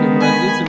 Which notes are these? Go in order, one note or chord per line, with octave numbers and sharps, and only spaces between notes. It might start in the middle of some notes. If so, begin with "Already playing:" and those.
Already playing: D#3 G#3 B3
G#5 B5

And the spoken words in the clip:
или родиться в